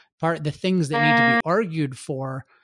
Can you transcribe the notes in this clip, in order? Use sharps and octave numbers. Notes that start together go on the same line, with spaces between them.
A#3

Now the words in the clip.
part the things that need to be argued for